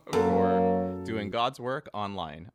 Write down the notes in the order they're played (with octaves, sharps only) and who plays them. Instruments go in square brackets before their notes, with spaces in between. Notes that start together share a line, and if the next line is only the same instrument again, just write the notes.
[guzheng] F#2 [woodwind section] F#3 [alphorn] A#3 [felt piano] A4